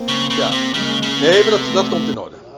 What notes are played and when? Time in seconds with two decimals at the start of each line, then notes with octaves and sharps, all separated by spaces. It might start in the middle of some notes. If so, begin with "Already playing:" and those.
Already playing: A#3 C4
0.08 C#3
0.30 C#3
0.51 C3
0.73 C#3 G#3 A#3
1.02 C#3
1.18 A3 B3
1.32 C3